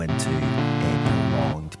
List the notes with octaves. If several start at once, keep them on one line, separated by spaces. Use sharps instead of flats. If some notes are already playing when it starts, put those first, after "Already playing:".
A2 C3
A2 C3
A2 C3
A#2 D3
A2 C3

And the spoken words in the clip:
into a prolonged